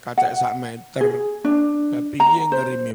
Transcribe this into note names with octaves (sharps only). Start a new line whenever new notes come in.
F#5
G#4
D4
A#5
C5